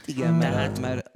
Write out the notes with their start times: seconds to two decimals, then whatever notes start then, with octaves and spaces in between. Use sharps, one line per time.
0.19 E3
0.49 G#1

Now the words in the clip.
Igen, mert, Tehát... mert